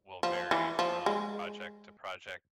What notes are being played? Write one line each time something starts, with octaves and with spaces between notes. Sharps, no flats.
F3
E3
F3
G#3